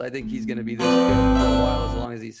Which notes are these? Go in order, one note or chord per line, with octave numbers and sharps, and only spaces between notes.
A3
F3 C4 B4 D5
G#1 F2
D4 E5